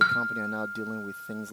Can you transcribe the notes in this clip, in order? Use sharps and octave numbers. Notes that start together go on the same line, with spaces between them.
F6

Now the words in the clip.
a company are now dealing with things